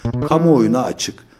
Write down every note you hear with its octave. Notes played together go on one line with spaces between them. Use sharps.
A#2
B2
D3
E3